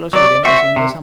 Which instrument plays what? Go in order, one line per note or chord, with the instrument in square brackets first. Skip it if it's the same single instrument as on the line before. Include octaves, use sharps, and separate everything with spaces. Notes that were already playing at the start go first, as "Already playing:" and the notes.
[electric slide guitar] F#3 [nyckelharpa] D5
[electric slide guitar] C4 F#4 [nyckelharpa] E5
[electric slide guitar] C3